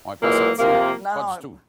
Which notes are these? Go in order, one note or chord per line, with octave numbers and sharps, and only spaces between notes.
A#2 E3 F#3 G#3 A#3
C3 F3 A#3